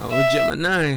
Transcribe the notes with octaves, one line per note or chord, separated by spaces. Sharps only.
E5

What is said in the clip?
Oh Gemini.